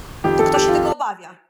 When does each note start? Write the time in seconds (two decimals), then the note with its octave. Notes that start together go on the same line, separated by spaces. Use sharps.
0.24 F2 D#3 G4
0.39 A4
0.54 G4
0.68 F4